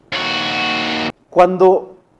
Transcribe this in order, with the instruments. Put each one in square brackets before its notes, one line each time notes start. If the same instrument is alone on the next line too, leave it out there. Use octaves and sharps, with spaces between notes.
[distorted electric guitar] D#2 F#4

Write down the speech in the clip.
cuando,